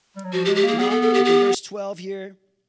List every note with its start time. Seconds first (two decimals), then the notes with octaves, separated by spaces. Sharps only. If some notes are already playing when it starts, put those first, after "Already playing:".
0.16 G3
0.25 F#3
0.33 F3 F#4
0.45 G4
0.48 G#3
0.56 G4
0.63 A#3 G#4
0.79 B3 G#4
0.90 A4
1.02 A4
1.14 G4
1.25 G4